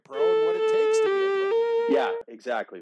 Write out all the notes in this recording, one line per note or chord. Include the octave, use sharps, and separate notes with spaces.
A4
A4
G4
A#4